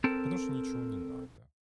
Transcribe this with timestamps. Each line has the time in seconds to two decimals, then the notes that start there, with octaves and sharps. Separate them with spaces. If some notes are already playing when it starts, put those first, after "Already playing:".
0.04 C4 A4 A#4